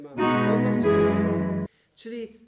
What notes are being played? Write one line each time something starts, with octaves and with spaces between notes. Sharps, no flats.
B2 G#3 B3 D#4 F#4
F#2 E3 G#3 E4 G#4